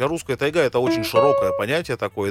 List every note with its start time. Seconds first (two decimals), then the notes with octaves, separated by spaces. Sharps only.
0.87 E4
1.16 C#5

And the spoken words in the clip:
А русская тайга это очень широкое понятие такое.